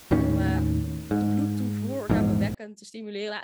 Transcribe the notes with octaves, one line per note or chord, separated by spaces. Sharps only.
D#2 A2 D#3 C#4
G#2
A#1 E2 G#2